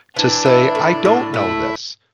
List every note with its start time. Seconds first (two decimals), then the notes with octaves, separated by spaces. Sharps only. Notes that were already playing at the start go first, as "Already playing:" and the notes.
0.16 E3 D4
0.45 E4
0.75 A2
1.05 A2
1.34 A3 E4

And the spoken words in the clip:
to say, I don't know this.